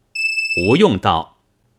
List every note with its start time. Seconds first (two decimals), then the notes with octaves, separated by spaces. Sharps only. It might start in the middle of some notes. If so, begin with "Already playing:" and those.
0.15 E7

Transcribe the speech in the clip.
吴用道